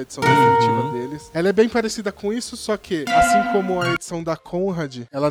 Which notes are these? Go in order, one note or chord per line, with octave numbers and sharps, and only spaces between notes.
A#4 F#5
B3 C4 C5 F5 B6
C3 C#6 F6